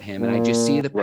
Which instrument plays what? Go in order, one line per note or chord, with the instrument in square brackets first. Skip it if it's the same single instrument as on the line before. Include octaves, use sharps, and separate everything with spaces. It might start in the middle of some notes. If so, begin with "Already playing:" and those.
[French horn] A#2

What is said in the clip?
him. And I just see the right.